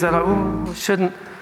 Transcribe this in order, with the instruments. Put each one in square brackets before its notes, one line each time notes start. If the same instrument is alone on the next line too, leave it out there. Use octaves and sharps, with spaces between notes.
[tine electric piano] A1 F3 [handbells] F4 G4
[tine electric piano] A1 D#4 D6 [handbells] A3